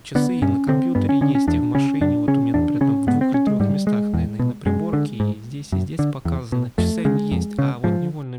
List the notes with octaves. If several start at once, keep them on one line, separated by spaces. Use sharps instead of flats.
D3 B3
G2 C#4
D3 C4
G2 B3
C#4
D3 C#4
C#4
E2 D4
C#3 C#4
F#2 D4
C#3 C#4
E2 D4
C#3 C#4
G#2 B3
C4
C#4
G#3
G#2 G3
G#3
E2
B2
F#2 G#3
D3
G#2
F#2
D3
E2
B2
F2 A3
C#3 G#3
F2
C#3
G#2 F3